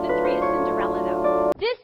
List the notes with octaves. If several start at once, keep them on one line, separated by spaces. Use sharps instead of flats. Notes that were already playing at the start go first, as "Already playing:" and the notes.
Already playing: A2 F#3 A3 D4 F4
B4
C5
C#5
D5